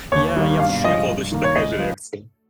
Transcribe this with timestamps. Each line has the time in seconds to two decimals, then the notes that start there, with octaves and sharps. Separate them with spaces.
0.12 D#2 C#5
0.36 D#3 G3 A#3
0.59 G2 F5
0.84 F3 G#3 D#5
1.08 G2
1.32 D#3 A#3
1.44 C#5
1.55 C#2 D#5
1.79 F3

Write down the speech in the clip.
Я, я в У меня шоке. была точно такая же реакция.